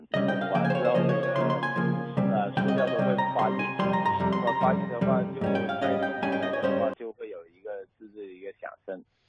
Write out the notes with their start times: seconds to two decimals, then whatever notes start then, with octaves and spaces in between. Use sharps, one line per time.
0.14 C3 G3 C#4 D#5
0.28 G5
0.41 F5
0.54 C#3 F3 A#3 G5
0.65 G#5
0.70 C5
0.75 C#5
0.85 C5
0.95 C#3 F3 A#3 D#5
1.09 C#5
1.23 C#5
1.36 C#3 F3 A#3 C6
1.50 C6
1.63 G#5
1.76 C#3 F3 A#3
2.17 C3 G3 C4
2.57 C3 G3 C4 G5
2.68 D#5
2.78 C#5
2.87 D#5
2.98 C3 G3 C4
3.18 A#5
3.39 C3 G3 C4 C6
3.59 G#5
3.79 F2 C3 G3 C6
3.93 A#5
4.06 A#5
4.19 F2 C3 G3
4.33 C6
4.47 A#5
4.61 F2 C3 G3
5.01 F2 C3 G3
5.41 G#2 G3 C#4
5.55 G5
5.69 F5
5.81 G#2 G3 C#4 D#5
6.03 G5
6.22 G#2 G3 C#4 G#5
6.32 G5
6.43 D#5
6.53 C#5
6.62 G#2 G3 C#4 C5